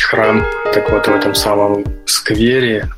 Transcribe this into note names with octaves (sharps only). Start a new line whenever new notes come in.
G4
G#4 A#4
A#4
G#4 D#5
A#4
D4 G4